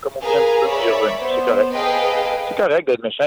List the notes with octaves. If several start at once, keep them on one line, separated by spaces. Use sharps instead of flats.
G#4 A#4 B4 F5 G#5 A#5
C#5 D5 E5 B5
B3 C5
G#4 A4 B4 D#5 F5 G5